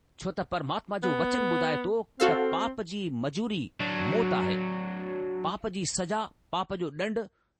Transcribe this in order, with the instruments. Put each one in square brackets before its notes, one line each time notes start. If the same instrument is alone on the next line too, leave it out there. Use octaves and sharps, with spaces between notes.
[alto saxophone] B3
[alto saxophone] C4 [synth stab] F#4 A4 F5
[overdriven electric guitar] F#3 D4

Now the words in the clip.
छो त परमात्मा जो वचन ॿुधाए थो त पाप जी मजूरी मौत आहे पाप जी सजा पाप जो ॾंढ